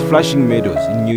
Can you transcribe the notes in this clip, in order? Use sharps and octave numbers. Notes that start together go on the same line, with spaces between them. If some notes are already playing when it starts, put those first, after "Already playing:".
Already playing: C#3 E3
C#3
C#3 D#5
E5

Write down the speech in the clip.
Flushing Meadows in New